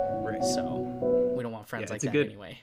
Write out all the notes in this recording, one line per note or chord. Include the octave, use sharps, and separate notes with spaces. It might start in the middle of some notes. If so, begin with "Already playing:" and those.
Already playing: C#5 F#5
A2 E3
B2 F#3 C#5 F#5
B2 F#3
B2 F#3 B4 E5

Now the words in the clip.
right So we don't want friends Yeah, like it's a that good anyway.